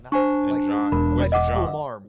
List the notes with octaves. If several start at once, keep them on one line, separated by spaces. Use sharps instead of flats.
D4 C5 G#5 C#6
E1 A#4 B5
D#5 F#5 D6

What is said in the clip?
Now I'm And like John. The, I'm with like the John. school marm.